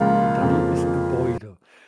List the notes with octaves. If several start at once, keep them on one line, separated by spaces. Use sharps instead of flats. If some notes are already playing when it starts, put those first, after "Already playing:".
Already playing: C#2 C#3 F3 A#3 F4
F2 C#3 F3 A#3